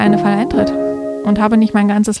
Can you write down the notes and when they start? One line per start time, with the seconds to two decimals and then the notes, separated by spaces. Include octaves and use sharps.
0.06 D#3 G3 F4
0.54 C#4 G#4 D#5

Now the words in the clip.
eine Fall eintritt und habe nicht mein ganzes